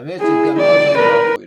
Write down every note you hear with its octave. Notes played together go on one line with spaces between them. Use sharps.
E4 G#4
D5
A#4 B4